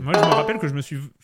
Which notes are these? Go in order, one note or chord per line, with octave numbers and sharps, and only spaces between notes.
G#3
E4
A3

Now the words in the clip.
Moi, je me rappelle que je me suis